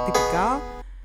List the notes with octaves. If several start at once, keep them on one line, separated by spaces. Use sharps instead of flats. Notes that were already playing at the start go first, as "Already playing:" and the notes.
Already playing: B2
B3 G#4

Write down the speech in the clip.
τυπικά.